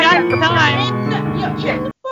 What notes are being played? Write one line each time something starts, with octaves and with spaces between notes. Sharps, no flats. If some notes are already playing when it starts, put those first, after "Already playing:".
Already playing: A2 F3 A#3 C#7
F3
B2 D7
B2
B2
G#3
D3
D#2
D#2
D#2